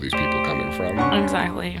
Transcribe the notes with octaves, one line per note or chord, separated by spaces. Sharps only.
A3 G4 C5 D5 D7
G2 C#4 F#5 C#6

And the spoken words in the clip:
these people coming from?" Exactly.